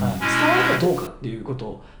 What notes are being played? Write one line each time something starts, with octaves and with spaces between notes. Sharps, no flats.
B2 G#3 C#4 E4